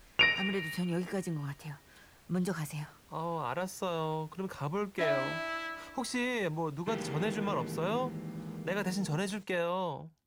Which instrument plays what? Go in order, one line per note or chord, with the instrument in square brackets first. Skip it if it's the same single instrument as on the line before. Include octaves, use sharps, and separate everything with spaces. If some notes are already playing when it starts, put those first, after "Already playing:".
[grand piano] A#6 D7 F7
[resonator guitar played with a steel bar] D4 E5 G5 [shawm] E4
[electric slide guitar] D#3 E3 G#3 A#3 G4